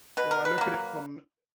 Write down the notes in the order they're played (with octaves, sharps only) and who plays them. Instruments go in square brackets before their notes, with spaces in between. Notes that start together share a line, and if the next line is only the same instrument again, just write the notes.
[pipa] B2 B4
A#4
B4
F#3 A#3